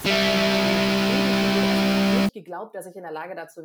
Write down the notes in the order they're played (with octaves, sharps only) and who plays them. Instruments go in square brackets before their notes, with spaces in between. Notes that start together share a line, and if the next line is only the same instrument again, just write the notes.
[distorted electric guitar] G3 E4